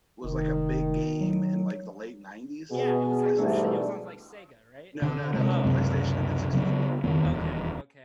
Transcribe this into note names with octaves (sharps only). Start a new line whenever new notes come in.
F1 D#3
F#3
B2 G#4
G#2 B2 E3 G3 A3 D4
D3
C3 G#3
C#2 F#2 C3
C#3 F#3 G#3 B3
F2 D#3 B3
D#1 E2